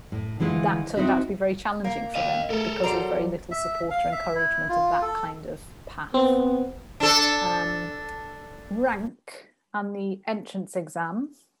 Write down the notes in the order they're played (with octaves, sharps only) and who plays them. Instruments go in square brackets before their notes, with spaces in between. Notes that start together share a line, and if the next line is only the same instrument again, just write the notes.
[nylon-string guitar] A2
D3 E3 G#3 E4 F4
C4 D#4 E4 F#4 E5
[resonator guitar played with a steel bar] A#3
[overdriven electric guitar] D#5 F5
[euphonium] A3 [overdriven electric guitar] A4 A#4
[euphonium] F#3 [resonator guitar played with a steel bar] C5 D5 A#5
[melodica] E5
F5
E5
E4
F4
A4
[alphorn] B3 [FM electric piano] C4
[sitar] D4 A4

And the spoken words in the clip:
that turned out to be very challenging for them because there's very little support or encouragement of that kind of path. Um, rank and the entrance exam